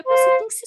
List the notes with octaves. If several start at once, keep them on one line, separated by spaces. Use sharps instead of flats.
C5 F5 C6